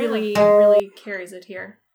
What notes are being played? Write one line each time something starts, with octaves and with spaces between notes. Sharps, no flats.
G#3